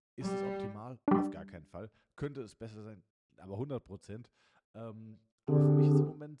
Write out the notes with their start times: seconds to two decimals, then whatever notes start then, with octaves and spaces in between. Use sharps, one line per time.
0.22 G3
1.08 G3 D4
5.48 D3 C4 G4 G#4